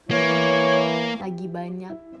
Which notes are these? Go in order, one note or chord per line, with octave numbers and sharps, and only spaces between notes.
E3 A#3 C#5